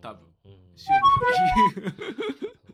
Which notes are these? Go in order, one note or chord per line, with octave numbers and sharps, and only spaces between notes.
G5
C#6
B4
F#5
B5